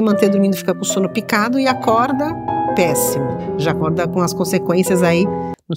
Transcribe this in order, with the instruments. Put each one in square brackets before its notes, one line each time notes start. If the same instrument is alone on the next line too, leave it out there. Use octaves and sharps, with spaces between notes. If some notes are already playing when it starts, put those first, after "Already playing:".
[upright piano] F3 D5
F3
F3
C4
C4 D#5
C3
C3
C4
B2 G5
C2
B2 G#5
C2
C2 G#5
B2 C5
G#3 B4
G#3 G#4
F2
G3
F2
F2
C3
G3
G3
G3
F2 B4
F2
C3 G#4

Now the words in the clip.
manter dormindo, fica com sono picado e acorda péssimo. Já acorda com as consequências aí não